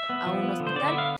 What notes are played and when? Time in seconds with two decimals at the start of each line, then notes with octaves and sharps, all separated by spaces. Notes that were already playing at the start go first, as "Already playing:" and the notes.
Already playing: E5
0.09 B3
0.26 F3
0.43 B3
0.60 D3
0.67 C5
0.76 D3 D5
0.88 B3 E5
0.98 F5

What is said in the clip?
a un hospital.